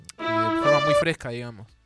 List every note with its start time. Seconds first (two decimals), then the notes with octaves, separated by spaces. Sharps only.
0.20 E4
0.63 D5